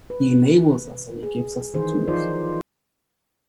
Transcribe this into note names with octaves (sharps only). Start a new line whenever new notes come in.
B4
G#4
D#3 E3 G#4 C5
E3 F3 D#4 F4 C5 D5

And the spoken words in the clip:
He enables us and He gives us the tools.